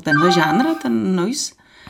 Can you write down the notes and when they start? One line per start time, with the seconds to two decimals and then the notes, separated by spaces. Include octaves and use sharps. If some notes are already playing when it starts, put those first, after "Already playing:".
0.11 G6
0.16 D6
0.22 D#6
0.27 G5